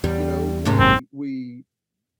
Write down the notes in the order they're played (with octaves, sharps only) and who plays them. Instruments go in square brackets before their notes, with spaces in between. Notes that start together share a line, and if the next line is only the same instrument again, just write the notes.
[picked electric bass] E2 [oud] G3
[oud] D#2 G#2 C3
[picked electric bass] G#1 F#2 [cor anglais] C4